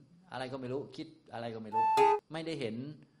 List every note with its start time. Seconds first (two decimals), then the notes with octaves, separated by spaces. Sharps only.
1.73 A5
1.97 A2 G#4